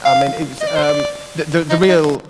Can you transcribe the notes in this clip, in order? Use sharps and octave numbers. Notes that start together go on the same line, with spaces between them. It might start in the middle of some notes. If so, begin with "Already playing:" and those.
F5
D#5
D5
C5
D5
D#4
D#4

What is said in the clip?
I mean, it was um, the, the, the real